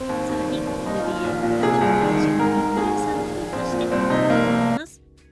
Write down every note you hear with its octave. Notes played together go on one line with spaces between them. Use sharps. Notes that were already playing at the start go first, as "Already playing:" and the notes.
Already playing: C4
D#2
D#2
F1
D#2
D#2 D#4
F4
D#2
F4
A#1
A#2
C3 G#4
C2
D#3
G#2
G#2 A#4
G#2
D#2 G#4
D#2
A#1
A#1
A#1 C4
A#2
C2 C4
C3 D#4
F1 A#3
F1